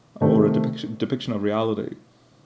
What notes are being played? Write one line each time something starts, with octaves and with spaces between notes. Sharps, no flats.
C3 D#3 A3 C4